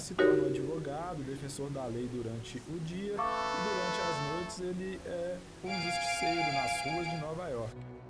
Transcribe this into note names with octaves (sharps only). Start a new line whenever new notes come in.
D#4 F#4 G4 A#4 C#5
A3 A4 B4 F5 C#6 D6
F5 G#5 D7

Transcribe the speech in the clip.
se torna um advogado, defensor da lei durante o dia e durante as noites ele é um justiceiro nas ruas de Nova York.